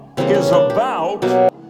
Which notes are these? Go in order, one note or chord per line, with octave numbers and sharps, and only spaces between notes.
C#3 E3 G3 A#3 C4
C#4
D4
G4
B2 F#3 A#3 G4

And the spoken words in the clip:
is about